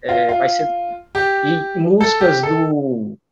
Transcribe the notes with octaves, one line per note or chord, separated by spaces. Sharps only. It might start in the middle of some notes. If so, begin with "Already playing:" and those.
F4
F4
G4
A4
G4
A4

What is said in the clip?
é, vai ser e, e, músicas do